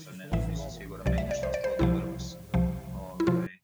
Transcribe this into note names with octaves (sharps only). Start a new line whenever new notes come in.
A1 A2 E3 E5
C2 C3 F3 D5
E5
D5
C5
D5
C5
C2 C3 F3 E4
C2 C3 F3
E4
C3 F3 F4